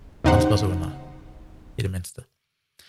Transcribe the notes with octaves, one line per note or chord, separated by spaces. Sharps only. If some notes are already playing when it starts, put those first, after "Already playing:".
E2 C#3 D#4 G4 C5 F#5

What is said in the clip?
transpersoner, i det minste.